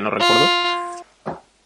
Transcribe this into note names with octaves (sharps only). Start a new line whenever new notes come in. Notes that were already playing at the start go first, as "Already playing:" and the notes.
F4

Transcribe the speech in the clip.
no recuerdo.